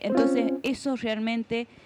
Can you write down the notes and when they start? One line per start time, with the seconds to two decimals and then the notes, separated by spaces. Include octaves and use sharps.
0.10 C5
0.12 C4
0.15 F4
0.17 C#4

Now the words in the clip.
Entonces, eso realmente